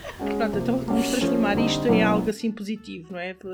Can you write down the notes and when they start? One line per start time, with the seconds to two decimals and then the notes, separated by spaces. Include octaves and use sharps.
0.19 G#3 C#4 F#4
0.53 C3 F3 A#3
0.87 G3 A#3 C#4 F#4
1.21 F3 A3 C#4
1.55 D3 G3 C4 D#4
1.88 B2 F#3 A#3 C#4 E4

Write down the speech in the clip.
Pronto, então vamos transformar isto em algo assim positivo, não é?